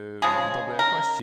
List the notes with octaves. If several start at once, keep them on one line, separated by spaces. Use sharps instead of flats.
C#3 F3 G#3 G#4
A#4